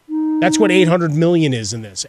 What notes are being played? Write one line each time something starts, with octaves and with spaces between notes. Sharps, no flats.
D#4